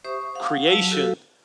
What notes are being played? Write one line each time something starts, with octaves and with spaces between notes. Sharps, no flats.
G4 C5 E5 C#6 D#6
F5 F#5
F#3 A5 E6
F#4 G4 A4 F5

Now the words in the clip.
creation